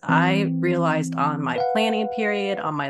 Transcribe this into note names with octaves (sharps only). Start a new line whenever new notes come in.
E3 C4
B4 F5 F#5